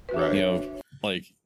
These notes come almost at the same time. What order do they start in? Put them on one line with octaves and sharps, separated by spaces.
B4 F#4 E5 D4 C#5